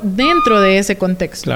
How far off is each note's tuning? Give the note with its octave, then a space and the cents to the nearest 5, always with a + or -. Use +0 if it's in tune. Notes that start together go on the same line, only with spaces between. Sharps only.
D#6 -30